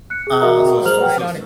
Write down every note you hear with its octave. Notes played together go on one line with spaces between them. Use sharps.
F#6 C#7
G#4
F#4 A#4 D#5 E5 A#5 D#6
G#4 C5 A#5 F6 F7 F#7
B4 F#5 G5